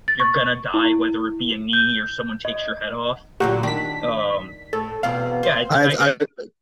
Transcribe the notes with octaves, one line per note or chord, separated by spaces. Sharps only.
A6
C#6
E4
G6
D#5
A#2 D3 F#3 F#4 G4
D#3 D4 B6
A2 A4
E2 B2 C4 F5
C5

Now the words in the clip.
You're gonna die whether it be a knee or someone takes your head off. Um, yeah, I have, I, I,